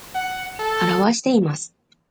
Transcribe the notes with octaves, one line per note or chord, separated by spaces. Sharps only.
F#5
A4